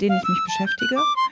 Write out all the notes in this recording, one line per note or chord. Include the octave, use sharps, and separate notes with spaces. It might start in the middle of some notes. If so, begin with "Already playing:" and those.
F5
E6
A5
G6
F#6
D6
C6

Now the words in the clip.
denen ich mich beschäftige.